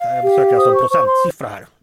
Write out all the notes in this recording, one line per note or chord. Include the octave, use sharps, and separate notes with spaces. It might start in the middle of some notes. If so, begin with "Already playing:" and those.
Already playing: F5
G4
C5 D#6
C#6
C5 C#6
C6